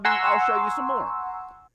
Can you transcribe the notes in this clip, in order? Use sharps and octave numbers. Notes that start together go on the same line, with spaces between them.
F#5 G#5 A#5 C6 C#6 E6